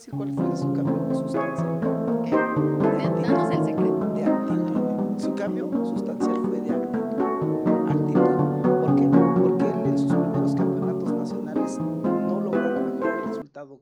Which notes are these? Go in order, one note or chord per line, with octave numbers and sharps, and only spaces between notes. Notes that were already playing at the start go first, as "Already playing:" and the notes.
C#3
E3 G3 C4 F4
C#3
E3 A3 C4
C4
E4 G#4 C#5
E3
A3 C4
A#3
D#4 G4 C5
D3
G3 C4 E4 A4
E3
A3 C#4 F4
D#3
F#3 A3
G#3
C4 D#4
F3
G#3 B3
G3
C4 D#4
F#3
A#3 C#4
G3
A#3 D4 F#4
G3
B3 E4
A3
C#4 F#4 A4
D#3
F#3 A#3 D#4
D3
F#3 B3 D4 F4
D3
F#3 B3
C#3
F3 A#3 C#4 F#4
F#3
A3 C#4
C#3
F3 A3 D4
C#3
F#3 A3
F#3
A#3 D4
G3
C4 D#4 G#4
E3
G#3 C4 F4
G#3
B3 E4 G4 B4
C4
E4 A4 C5
A3